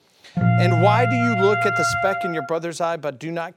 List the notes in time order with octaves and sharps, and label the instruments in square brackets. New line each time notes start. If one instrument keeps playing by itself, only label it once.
[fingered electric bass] A#2 F3 [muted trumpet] F5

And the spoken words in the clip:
And why do you look at the speck in your brother's eye, but do not